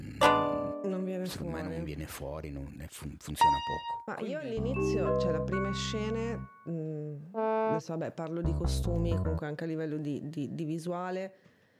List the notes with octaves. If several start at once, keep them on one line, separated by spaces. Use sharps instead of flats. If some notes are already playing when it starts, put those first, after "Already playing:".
G#3 B3 D4 D5
A#5
C2
D#4 G4 E7
B4 D#5 C6
C#6 F#6 C#7
A3
D2
C2
A1
F#2
E2